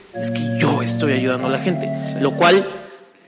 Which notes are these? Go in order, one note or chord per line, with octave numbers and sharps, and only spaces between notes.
A#2 F#3 A#3 C#5
C#5
D5
D#5
D3 F#3 A3 C4 F5
E5
D#5
D5